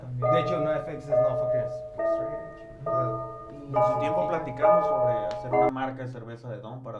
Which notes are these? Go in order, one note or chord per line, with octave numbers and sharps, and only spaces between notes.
A4 D#5 F#5
A4 D#5 F#5
E4 A4 E5
E4 A4 E5
A4 D#5 G#5 B5
A4 D#5 G#5 B5
E4 G#4 D#5 F#5 B5